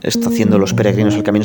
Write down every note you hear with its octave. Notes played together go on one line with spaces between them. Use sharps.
A#3
F#3
A#2
D#4